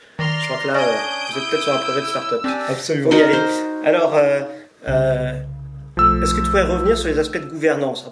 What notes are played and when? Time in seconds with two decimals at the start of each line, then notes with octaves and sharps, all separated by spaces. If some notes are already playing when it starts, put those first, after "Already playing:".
0.19 D#3 D5 A#5 C6 F6 A#6
0.74 C#4 D4 C#5 D5 D#6 G6 D7
1.32 E4 E6
2.44 C4 D4 G4 D5 G#5
3.11 D#4 F#4 A#4 D#5
3.33 C5
4.88 C2 C#3
5.97 B1 F3 A3 E6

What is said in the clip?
je crois que là, euh, vous êtes peut-être sur un projet de start-up. Absolument. Faut y aller. Alors, euh, euh, est-ce que tu pourrais revenir sur les aspects de gouvernance?